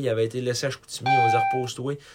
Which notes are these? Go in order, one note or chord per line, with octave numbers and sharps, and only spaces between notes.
G5